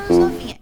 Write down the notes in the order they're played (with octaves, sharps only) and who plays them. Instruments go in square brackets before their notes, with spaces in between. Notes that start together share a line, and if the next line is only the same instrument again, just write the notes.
[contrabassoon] F2